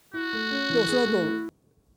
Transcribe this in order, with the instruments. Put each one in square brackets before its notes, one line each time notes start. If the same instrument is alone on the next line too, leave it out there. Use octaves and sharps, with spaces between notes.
[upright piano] E4 [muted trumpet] F#4
[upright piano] A3
C#4
E3
G#4
A3
E4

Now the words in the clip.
でもその後